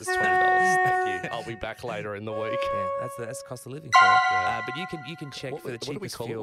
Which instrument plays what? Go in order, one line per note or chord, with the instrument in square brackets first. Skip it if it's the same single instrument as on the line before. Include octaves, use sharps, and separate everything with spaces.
[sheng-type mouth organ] F#4
[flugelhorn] C#5
[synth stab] F#5 C6 F6 B6